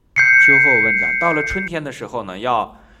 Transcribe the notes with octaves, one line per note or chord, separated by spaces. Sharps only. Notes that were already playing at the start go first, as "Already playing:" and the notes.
G6 C7 C#7